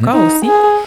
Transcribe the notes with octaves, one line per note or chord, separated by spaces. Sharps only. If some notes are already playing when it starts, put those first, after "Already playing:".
D#4
G#4